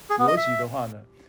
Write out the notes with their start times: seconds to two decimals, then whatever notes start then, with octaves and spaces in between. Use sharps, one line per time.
0.10 G#4
0.19 B3
0.28 D#5
0.37 E5